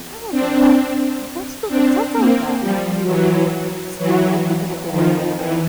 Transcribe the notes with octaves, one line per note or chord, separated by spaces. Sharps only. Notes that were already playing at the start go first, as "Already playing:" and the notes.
C4 D4
C4 D4
A#3 C4
F3 G3
E3 F#3
E3 F#3
D#3 F3
E3